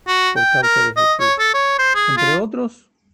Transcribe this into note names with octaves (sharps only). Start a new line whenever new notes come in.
F#4
G5
A#4
D#5
C#5
A4
C#5
C5
G#4
F4